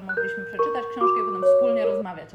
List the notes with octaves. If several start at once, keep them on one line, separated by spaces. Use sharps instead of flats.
F#6
A#4 G6
A#4 C#6
F#4 D6
C#5
A#4